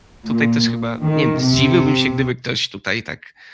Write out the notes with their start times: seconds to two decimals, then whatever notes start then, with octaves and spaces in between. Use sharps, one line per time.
0.24 A#2
1.01 D#3
1.39 C3